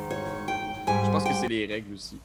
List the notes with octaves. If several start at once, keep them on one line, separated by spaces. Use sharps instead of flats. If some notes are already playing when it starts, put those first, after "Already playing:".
Already playing: G#2 D#3
C#5
G5
G#2 G3 G#5
G5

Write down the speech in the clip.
Je pense que c'est les règles aussi.